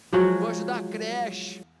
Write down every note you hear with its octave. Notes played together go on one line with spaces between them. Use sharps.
F3 F#3 G#3 F#4